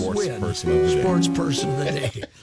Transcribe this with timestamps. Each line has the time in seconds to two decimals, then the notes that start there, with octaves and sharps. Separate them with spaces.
0.15 F#4
0.66 F#4 B4 D5
1.06 F3 C#4
1.57 G4 C#5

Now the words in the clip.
Sports win person of the day. sports person of the day."